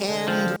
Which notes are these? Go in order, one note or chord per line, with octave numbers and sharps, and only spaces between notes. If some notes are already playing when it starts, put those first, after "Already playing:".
Already playing: A3 C4
D3
F3 C4